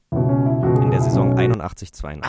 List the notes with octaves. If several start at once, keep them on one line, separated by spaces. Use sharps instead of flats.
C#2 B2 E4
C#4
E4
C#2 B2 F#4
G#4
G#4
E4
B1 B2 C#4
F#4